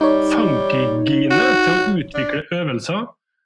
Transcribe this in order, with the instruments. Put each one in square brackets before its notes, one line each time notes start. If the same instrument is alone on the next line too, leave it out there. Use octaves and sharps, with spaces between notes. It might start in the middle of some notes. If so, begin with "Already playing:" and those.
[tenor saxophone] G3 [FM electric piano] D#4 C#5
[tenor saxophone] F#4
D4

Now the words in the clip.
Funkygine til å utvikle øvelser